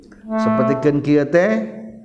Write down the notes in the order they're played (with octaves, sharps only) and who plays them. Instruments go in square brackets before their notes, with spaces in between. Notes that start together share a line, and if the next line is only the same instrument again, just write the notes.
[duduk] A3